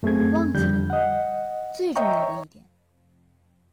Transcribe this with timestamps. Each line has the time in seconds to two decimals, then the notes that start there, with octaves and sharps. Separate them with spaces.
0.03 F#2 A3 C4 G#4 G#6
0.54 F2 D3 G3 G6
0.90 D#5 F#5
1.96 C#5 D#5 E5 G5 A#5 C#6
2.22 C#5